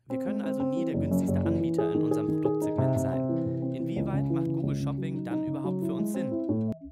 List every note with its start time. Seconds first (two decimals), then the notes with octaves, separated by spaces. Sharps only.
0.10 C4
0.26 G#3
0.44 C4
0.60 C4
0.76 E3
0.94 F#1
1.11 F#2
1.28 F#1
1.45 E3
1.60 E3
1.78 G#4
1.95 D#3
2.11 G#4
2.28 D#3
2.45 G#4
2.62 D#4
2.78 C3
2.96 C3
3.12 C4
3.29 E3
3.46 C3
3.62 C4
3.79 E3
3.96 C#2
4.13 C#3
4.30 E3
4.46 C#3
4.63 C#2
4.80 C#3
4.98 F#3
5.14 D#4
5.31 D#4
5.47 C#3
5.64 F#3
5.82 E4
5.98 G#3
6.14 C4
6.31 E4
6.49 A2